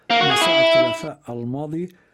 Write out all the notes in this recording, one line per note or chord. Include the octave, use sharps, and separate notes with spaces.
A#3
F#4
G#4
E4